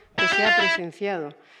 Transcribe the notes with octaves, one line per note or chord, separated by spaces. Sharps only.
E4
G4
F4
E4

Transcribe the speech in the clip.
que se ha presenciado